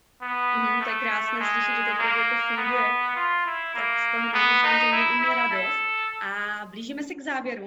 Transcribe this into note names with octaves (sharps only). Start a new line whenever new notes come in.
B3
A3
G#3
A#3
B3
F4
E4
A#3
B3
D#4
E4
E4
A4